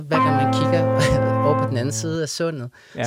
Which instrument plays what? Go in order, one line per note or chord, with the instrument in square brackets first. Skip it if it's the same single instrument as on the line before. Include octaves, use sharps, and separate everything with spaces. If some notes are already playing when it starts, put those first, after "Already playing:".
[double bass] A2 [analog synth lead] C4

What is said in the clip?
hver gang man kigger over på den anden side af sundet, ja.